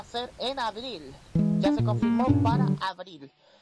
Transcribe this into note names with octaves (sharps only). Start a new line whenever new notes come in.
E3 G#3
D4
A#2
A#3
G2 A#2 C#4 D4
D3 F#3 G3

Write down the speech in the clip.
a ser en abril. Ya se confirmó para abril.